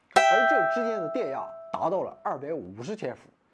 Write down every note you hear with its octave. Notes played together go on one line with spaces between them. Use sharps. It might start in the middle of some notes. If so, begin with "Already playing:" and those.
E5 G5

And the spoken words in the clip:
而这之间的电压达到了二百五十千伏，